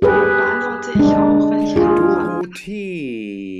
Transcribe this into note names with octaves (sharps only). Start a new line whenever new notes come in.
G4 G#4 B4
G#3 D4
F4 G#4